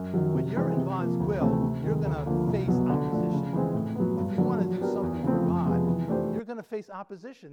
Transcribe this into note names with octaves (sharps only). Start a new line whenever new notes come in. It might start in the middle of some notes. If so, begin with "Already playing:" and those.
Already playing: F#2
D#3 F#3
C3
E3 G#3 C4
C3
F3 A#3
D2
C3 E3 A3 C4
C3
D#3 G#3
D2
D3 F3 A#3
C2
B2 F#3 B3
D3
F3 A3 D4
C#3
E3 G#3 C4
A2
F#3 B3
G2
D3 F#3 A#3 D4
F#3
B3 D4 G4 A#4
E2
C#3 F3 A3 C4
F2
C3 F3 G#3 B3
E3
A3 D4 G4 C5